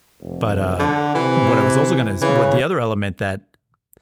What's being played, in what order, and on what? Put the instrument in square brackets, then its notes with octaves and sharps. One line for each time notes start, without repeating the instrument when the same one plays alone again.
[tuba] F1
[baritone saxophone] D3
[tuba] C3 [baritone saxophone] E3
[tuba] C#3 [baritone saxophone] E3